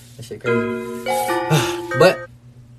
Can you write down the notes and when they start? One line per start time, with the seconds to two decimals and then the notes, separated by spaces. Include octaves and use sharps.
0.46 A#3 F#4 A#4 F6
1.06 C5 F#5 G#5
1.28 E4 F4 A5 D6 A6
1.91 C5 D#6 G6 A#6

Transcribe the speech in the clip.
that shit crazy. but